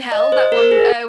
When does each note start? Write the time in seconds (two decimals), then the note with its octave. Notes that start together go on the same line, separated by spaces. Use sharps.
0.12 D#5
0.32 C5
0.52 A#4
0.71 G#4